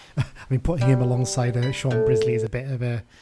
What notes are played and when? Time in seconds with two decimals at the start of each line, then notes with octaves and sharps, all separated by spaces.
0.81 G3
1.62 B5
1.91 A2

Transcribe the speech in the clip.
I mean, putting him alongside uh, Shaun Brisley is a bit of a,